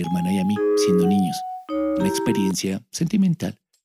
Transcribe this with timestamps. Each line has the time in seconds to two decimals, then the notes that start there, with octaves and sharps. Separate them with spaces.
0.04 G#5
0.56 D#4 G#4
1.03 F#5
1.69 D#4 C#5
2.00 E4 G4 A#5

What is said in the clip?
hermana y a mí siendo niños. Una experiencia sentimental